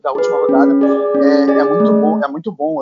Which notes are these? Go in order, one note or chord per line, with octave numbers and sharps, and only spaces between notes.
G#4 B4
C#4
G#4 D5
C#4
G#4 D5
A3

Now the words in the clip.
da última rodada, é, é muito bom. É muito bom.